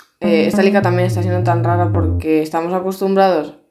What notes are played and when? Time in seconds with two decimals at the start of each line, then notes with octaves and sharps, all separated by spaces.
0.24 G#3
0.53 G#3
0.82 A#2
1.13 G#2
1.42 A#2
1.71 G#2
1.94 G2
2.02 F2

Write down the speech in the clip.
eh, esta liga también está siendo tan rara porque estamos acostumbrados